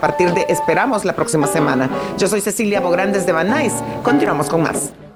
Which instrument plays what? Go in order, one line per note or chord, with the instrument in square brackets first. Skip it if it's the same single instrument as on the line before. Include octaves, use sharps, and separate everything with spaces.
[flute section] D5 A5
[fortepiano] A#3
D4 G4 G#5
E3 B3 C#4 G#4
G3 B3 G#4 C#5
[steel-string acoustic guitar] C4 F#4 B4
D2 A#2 C#4 A5
D3 C#4 G#4 F5 F#5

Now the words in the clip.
partir de, esperamos, la próxima semana. Yo soy Cecilia Bograndes de Van Nuys. Continuamos con más.